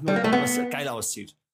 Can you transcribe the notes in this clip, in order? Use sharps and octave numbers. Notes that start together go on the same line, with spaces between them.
G3
A#3
A3
B3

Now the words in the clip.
nur was geil aussieht.